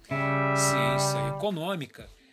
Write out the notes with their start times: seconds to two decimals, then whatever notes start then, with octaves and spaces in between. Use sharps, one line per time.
0.11 C#3 G3 E5